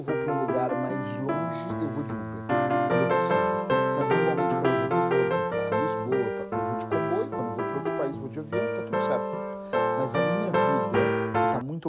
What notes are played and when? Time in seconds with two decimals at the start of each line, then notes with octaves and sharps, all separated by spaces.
0.08 C3 G4 A#4
0.28 F4 A4
0.48 C3 E4 G4
0.69 D4 F4
0.89 G3 D4
1.29 A#2 E4
1.70 A2
2.10 A2
2.49 C3 D4 F4
2.70 D4 F4
2.90 F3 A#4 D5
3.10 A4 C5
3.30 G3 A4 C5
3.70 C3 A4 C5
4.01 A4
4.10 F3 G4 A#4
4.37 F4 A4
4.51 C3
4.64 E4 G4
4.91 F3 F4 A4
5.11 G4 A#4
5.31 F3 A4 C5
5.52 A#4 D5
5.71 A2 A4 C5
6.11 G3 G4 A#4
6.52 A2 F4 A4
6.92 A2 E4 G4
7.32 G3 F4 A4
7.59 E4 G4
7.73 E3
7.85 E4 G4
8.13 A2
8.52 A2 A#4 D5
8.93 G3 A4 C5
9.33 G3
9.73 A#2 A4 C5
10.14 F3 A#4 D5
10.53 G3 A4 C5
10.94 A2 G4 A#4
11.34 A2 F4 A4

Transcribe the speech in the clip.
vou para um lugar mais longe, eu vou de Uber, quando eu preciso. Mas normalmente quando eu vou para o Porto, para Lisboa, eu vou de comboio. Quando eu vou para outros países, vou de avião, tá tudo certo. Mas a minha vida, que está muito